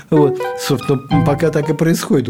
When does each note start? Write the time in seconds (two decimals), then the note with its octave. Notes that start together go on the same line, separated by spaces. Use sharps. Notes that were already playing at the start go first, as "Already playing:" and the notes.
0.16 F#4
0.40 B4 G5
0.81 D#6
1.11 A1 E3 G5 C6
1.63 A#4